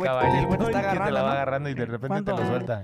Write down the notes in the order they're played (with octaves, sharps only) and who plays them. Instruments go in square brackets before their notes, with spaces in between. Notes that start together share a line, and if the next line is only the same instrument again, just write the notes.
[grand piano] F#1 C3 F4 [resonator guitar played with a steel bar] A#4 [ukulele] C5 G5 A5
[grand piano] A#2 F#3 [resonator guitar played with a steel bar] E3 B3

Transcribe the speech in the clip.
güey- caballito el güey te está que te la va ¿no? agarrando y de repente ¿Cuándo? te lo suelta.